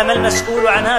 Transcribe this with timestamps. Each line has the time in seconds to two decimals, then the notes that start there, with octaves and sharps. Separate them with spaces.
0.03 C5
0.15 F#2
0.35 B6
0.57 A4
0.74 G1